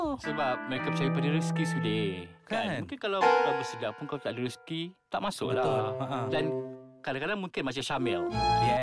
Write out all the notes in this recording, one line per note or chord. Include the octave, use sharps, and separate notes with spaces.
A3 D4 E4
E3 D#4 G4 D5
A4
A#4 B4 F#5 G#5 A5 C6
C3
F4
A#1 A3 G#5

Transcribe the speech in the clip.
Sebab mereka percaya pada rezeki sudah. Kan? Kan? Mungkin kalau lagu sedap pun kalau tak ada rezeki, tak masuk Betul. lah. Ha-ha. Dan kadang-kadang mungkin macam Syamil. Yes.